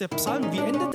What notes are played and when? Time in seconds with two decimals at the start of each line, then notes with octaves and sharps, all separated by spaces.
0.12 D#3 E4
0.27 C#4
0.42 G#3 C#4 D#4
0.58 D4
0.74 C3 C#4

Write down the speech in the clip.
der Psalm, wie endet